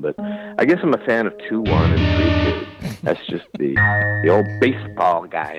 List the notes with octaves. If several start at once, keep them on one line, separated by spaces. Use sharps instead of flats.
G#3
E2 G2 C3 F3 G3
D4 D#4
G#2 A6 A#6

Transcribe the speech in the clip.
but I guess I'm a fan of two one and three two. That's just the the old baseball guy